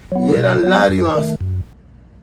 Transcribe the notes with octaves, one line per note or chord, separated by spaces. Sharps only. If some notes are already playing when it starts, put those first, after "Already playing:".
F#3 B3
B2
F#3 B3
F#2
D#3 A3
F#2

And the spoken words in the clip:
Y eran lágrimas